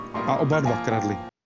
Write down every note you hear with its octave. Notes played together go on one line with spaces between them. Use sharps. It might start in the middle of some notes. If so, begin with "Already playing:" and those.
Already playing: A#2 G3 A#3 D#4 C#6
A#2 G3 A#3 D#4 A#4 C6
F6
F3 A#3 F4 G#5
G5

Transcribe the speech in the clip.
A oba dva kradli